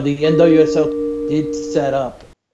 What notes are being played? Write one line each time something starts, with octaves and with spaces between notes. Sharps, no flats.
D4 A#4